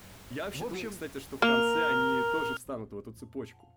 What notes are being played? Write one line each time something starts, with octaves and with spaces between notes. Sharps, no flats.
A#3 A#4 F6 F7